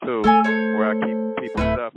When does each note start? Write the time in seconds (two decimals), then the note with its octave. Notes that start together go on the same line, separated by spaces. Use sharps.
0.24 A3 A4 C#5 G#5
0.44 A4 C5 C#5
1.57 D1 A3 E4 B4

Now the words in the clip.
to where I keep people's stuff